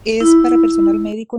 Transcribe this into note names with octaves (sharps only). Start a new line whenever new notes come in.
E4